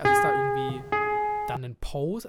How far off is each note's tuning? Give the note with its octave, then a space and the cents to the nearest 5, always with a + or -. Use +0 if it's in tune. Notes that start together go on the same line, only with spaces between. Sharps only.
G#4 -30
G#4 +15